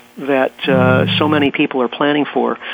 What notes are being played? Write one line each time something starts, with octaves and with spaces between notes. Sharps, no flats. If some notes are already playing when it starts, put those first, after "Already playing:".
A2 D#3 F#3